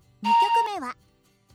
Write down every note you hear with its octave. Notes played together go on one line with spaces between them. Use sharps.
A#5